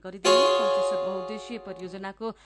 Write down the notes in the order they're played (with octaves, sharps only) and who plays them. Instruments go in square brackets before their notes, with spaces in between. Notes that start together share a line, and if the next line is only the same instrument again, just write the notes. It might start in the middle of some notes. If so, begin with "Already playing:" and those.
[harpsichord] F4 F#4 G#4 C#5 C#6